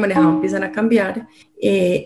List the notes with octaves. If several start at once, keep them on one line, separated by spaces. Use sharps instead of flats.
D#4 C#5 G#5